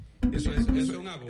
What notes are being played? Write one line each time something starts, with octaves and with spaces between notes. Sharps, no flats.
B3
D4
B3
A#3
C4